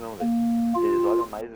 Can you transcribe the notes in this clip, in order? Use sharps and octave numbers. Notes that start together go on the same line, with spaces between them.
A#3
F4